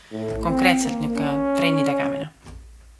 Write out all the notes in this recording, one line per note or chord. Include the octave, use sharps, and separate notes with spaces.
A2
C4
A#3
C#4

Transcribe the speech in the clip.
konkreetselt niisugune trenni tegemine.